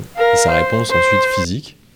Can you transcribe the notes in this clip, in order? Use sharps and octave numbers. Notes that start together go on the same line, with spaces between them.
A#4 F5
C5
C5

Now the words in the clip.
sa réponse ensuite physique.